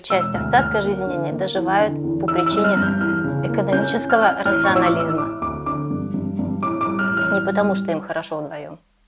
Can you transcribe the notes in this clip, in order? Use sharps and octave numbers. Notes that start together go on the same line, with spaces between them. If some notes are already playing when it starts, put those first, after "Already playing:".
E1 E6
D2 F6
D2 F6
A#3
D3
A#3
E2
D3
E2
E3 E6
E6
G3
F6
G2
G6
E2 F6
C#3
A#3
C#4 G6
C#4
F6
C#4
A1 F6
C#6
A1
E6
D6
A1
E6
E4 D6
D2 D6
D3 D6
G2
G2
G2
A2 D6
D6
G3
F6
A1
F6
G3
G3